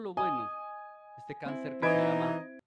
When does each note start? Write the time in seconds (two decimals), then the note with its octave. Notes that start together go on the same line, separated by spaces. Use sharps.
0.17 D#5 G#5
1.45 C4 E4
1.82 E3 D#4 D#5 B5 G#6 D7